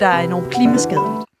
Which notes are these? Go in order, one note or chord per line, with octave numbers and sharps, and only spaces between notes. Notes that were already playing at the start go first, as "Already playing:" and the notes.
Already playing: B4 F#5
C3 B5
F#4
F#5
D3
E3 B4
G3
B5
A3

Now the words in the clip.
der er enormt klimaskadeligt.